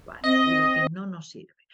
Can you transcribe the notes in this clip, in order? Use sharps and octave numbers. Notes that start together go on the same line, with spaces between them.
C4 D#5